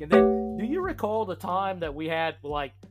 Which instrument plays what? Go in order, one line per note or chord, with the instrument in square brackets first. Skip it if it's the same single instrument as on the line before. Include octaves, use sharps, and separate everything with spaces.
[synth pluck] A3 G4 B4 C#5 F#5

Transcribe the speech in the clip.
And then, do you recall the time that we had like